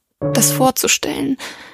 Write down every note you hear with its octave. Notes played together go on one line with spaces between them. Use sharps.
D3 C#5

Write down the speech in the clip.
das vorzustellen.